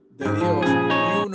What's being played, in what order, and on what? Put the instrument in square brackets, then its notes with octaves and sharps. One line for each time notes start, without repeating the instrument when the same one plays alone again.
[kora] G#2 G4
F3
[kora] A#2 C#3 [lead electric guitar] G#4
[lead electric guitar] D#4 C#5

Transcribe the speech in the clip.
de Dios, y un